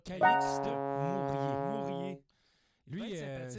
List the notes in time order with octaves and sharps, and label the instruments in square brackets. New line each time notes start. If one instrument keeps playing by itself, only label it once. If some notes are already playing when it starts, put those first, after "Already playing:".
[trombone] C#3 [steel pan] D#5 F#5 A#5